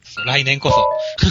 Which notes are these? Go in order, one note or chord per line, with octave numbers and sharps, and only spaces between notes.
F6 E7 F7
D7
C5 D5 D#5 A5 B5
D#5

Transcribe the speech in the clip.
来年こそ、